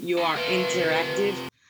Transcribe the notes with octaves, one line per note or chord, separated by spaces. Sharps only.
A#3 D#4
A3 F4 A#4 B4 G5
C3 F3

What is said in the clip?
You are interactive